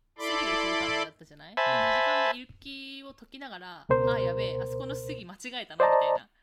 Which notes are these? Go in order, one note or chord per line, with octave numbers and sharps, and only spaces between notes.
E4 A4 D5 B5 C6 D6
C5 E5 G#5 A5 B5
C#2 B2 A#4 C5
C5 D5 D#5 A5 A#5